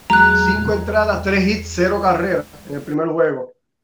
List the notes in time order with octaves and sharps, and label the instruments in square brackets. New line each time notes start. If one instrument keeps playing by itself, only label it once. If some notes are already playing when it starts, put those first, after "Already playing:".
[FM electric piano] E2 F#3 G#3 [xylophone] A#5 F#6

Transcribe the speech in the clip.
cinco entradas, tres hits, cero carreras en el primer juego.